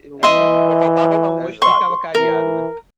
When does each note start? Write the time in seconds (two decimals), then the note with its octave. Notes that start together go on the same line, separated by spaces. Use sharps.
0.23 E3 D#5 E5 C6
1.62 C6 C#6
2.15 E3 A#4